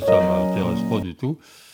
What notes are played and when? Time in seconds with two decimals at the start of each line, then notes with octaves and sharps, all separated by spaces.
0.02 C#5
0.07 F#3 A#4 D#5
0.35 C#4
0.63 A#2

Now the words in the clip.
ça m'intéresse pas du tout.